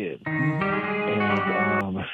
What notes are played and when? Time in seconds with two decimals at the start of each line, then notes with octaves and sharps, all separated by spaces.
0.26 D#3 D#4
0.61 G3 G4
0.72 G#3 G#4
0.83 G#3 G#4
1.20 F#4
1.30 G3 G4
1.47 F#3 F#4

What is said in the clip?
it. Mm-hmm. And um,